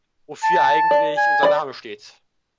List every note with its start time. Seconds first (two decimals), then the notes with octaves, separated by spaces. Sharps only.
0.43 A5
0.91 D5
1.17 G#5
1.43 D5 B5